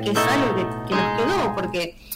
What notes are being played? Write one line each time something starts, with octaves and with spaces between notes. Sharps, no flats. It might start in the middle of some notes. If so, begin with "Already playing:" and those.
Already playing: A2
B2 A3 D#4 A4
G#3 D#4 G#4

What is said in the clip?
que es algo que, que nos quedó, porque